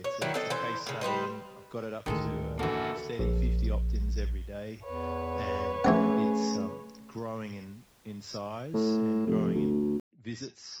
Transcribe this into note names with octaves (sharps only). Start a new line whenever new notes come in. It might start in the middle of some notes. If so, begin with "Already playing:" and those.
C#5
D#3 F#3 D4 E4
C4 A4 D#5
E3 C5
A2 C#3
G3 B4 C5 D#5
A1 D2 D#3 G#3 A4
D3 E3 A#3 F#4 A4
A#1
E2 B4 C#5
E3 A3 C4 C#4 G#4 F#5
A2
F1
D2